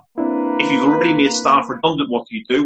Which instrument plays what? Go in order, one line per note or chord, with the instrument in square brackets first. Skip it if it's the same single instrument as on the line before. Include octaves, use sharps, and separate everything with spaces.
[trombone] A#3 [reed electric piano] C4 D4 E4 [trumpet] B4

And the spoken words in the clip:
if you've already made staff redundant, what do you do?